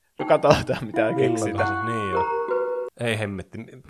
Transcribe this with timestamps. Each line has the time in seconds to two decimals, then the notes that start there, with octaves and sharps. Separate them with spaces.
0.19 D#4 G5
0.94 E4 F5
1.58 E4 F#5 C#6 F#6
2.13 G4 A#4 A#5
2.48 F#4 B4